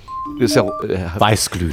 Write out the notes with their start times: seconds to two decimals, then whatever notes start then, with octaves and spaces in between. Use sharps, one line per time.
0.08 C6
0.25 D4
0.37 D4
0.51 D#5
0.68 D6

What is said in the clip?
ist ja äh, weißglühend.